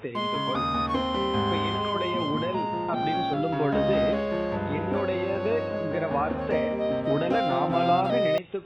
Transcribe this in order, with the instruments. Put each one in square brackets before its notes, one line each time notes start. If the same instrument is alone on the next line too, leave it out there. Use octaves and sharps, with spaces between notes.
[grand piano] G#3 [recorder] C6
[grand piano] C#3
[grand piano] D#2 [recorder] D#6
[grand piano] D#2
[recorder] C#6
[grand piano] C4 [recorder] C6
[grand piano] G3
G#2
G4
G#3
F3
A#2
A#2
[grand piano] G#3 [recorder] A#5
[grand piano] F3
[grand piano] A#2 [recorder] G5
[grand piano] C#4
[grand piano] G3 [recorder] F5
[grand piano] C#3
[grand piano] C#2 [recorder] D#5
[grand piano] C#2
[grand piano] G#3 [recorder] C#5
[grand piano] F3
G2
G2
[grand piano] C4 [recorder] C#5
[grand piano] F3
G2
D#4
G#3
D#3
D#2
C4
[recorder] C#5
[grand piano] A#3 [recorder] D#5
[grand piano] G3
[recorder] D#5
[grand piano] C3
[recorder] D#5
[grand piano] D#4
[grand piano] C4 [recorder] F5
[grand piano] F3
[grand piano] C3 [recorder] F5
[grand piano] C3
[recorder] F5
[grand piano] G3 [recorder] D#5